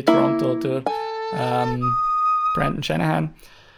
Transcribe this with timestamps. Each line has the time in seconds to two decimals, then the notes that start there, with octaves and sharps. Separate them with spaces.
0.07 A#3 E4
0.86 A4 G#5
1.80 D#6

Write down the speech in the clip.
Toronto der ähm, Brandon Shanahan.